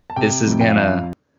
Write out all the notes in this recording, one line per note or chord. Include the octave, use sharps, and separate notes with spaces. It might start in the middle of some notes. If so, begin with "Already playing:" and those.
A5
C3 G5
F2
G5
F5
F2 E5
F5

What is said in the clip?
this is gonna.